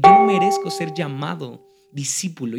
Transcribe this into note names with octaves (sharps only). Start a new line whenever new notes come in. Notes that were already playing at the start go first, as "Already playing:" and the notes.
G4 G5